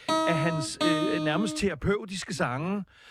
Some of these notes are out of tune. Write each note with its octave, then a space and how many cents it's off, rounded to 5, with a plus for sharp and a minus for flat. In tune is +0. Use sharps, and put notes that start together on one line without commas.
D#4 +45
D#4 -20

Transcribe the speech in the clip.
at hans øh, nærmest terapeutiske sange